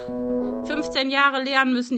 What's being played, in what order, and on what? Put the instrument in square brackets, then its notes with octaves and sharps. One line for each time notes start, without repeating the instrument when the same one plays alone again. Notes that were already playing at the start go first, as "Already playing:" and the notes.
Already playing: [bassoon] B2
[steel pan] B3
B3
B3
[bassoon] G#2
A2
A2
E3